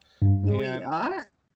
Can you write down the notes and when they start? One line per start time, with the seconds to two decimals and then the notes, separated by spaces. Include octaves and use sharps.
0.22 G2